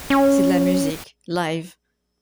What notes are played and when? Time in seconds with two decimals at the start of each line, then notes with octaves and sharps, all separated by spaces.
0.10 C#4